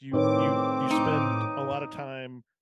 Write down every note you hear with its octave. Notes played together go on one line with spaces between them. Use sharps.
A2 D#3 C4 B4 C#5 D6
D#4